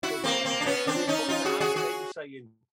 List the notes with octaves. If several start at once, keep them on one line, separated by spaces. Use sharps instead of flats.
E4 F#4
A#3 C4
A#3 C4
D4
B3 C#4
C4 D4
C#4 D#4
D#4 F4
F#4 G#4
F#4 G#4
F#4 G#4